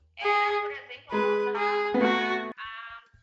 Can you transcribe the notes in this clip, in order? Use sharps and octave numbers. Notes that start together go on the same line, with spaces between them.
G#4
G#3 B4
G#4
B3
A3 F#4